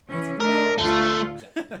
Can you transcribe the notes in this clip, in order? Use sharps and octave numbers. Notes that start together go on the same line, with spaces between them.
E3 C#4
A3 D4 A#4 D#5
D2 A3 F4